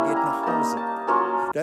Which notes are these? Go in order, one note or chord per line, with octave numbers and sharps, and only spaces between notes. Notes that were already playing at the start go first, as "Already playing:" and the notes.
Already playing: G3 A#3 C#4 E4
A#5
A#3 D#4 A5 A#5
A5
F#3 A#3 C#4 F4 A5